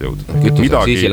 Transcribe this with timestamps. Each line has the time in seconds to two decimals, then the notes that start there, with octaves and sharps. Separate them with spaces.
0.03 G1
0.34 D3
0.64 A1